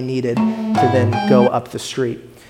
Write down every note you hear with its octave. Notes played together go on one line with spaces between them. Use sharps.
F#3 A3
G#2 G3 E4 F#5
G#3 G5 G#5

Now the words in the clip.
needed to then go up the street.